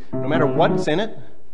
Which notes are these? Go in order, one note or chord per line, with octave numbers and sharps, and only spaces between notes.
C3
C3
D#3
F#3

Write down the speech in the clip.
no matter what's in it,